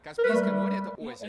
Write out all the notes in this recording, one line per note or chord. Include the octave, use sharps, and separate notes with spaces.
A#4
B4
A3
G3